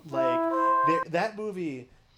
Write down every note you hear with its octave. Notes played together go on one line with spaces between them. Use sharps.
E4
C5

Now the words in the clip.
Like, that movie